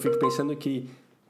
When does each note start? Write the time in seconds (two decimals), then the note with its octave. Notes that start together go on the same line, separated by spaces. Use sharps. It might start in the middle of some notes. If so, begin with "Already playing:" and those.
0.06 A#4
0.23 C6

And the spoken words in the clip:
fico pensando que